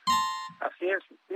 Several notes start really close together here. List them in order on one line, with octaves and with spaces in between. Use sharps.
C6 A#5 A5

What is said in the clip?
Así es.